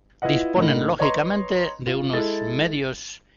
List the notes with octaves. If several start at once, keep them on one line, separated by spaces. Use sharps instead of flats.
E4 F4 B4 D#5 F#5
A2 D3 A#3 D#4
B4 C#5 D#5 A#5 C6
F4
G#3 E4 A4 A6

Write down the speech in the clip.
disponen lógicamente de unos medios